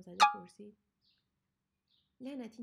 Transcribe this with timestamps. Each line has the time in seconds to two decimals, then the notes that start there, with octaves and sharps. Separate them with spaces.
0.20 G#5 D6 D#6 F6